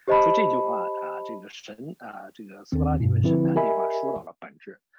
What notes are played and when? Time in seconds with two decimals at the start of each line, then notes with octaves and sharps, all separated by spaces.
0.08 G4 C5 D#5 A5 B5
2.72 D#2 D#3 C4
3.00 G2 B2
3.23 D3 F3 C4 E4 B4
3.56 G4 A#4 D#5 E5 G#5 B5